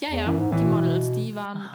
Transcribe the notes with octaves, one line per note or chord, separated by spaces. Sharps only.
E2
F#2 E3
G#2
A2 E3
B2
B2